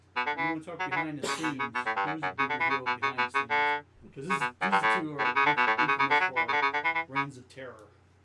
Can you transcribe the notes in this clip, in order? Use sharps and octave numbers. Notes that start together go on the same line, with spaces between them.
B2
D3
E3
F#3
F#3
E3
C#3
B2
C#3
B2
A2
G2
F#2
F#2
C#3
D3
E3
C#3
B2
C#3
B2
C#3
D3
C#3
B2
F#2
G2
A2
A2
B2
C#3
D3
B2
A2
B2
C#3
C#3
D3
F#3
E3
C#3
D3
C#3
D3
E3
E3
C#3